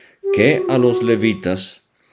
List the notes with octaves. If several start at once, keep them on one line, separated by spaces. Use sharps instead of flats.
G4
F#4
F4
F#4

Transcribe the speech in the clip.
que a los levitas